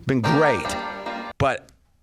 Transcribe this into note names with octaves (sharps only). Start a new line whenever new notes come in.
F3 A#3 D4 G4 A#4
G3 A#3 D4 F4
G3 A#3 D4 F4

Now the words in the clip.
Been great. But